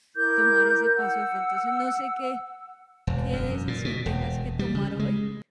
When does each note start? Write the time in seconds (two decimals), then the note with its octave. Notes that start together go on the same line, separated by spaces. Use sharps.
0.16 E4 A#4 D6 G6
0.98 F#5 E6
3.07 E1
3.33 F#2
3.68 A#2
3.85 B2
4.06 E1
4.59 G3
4.75 C#3
4.99 G#3